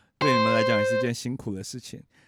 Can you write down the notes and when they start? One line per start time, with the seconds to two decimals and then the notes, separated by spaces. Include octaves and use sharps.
0.22 C5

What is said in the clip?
对你们来讲也是一件辛苦的事情。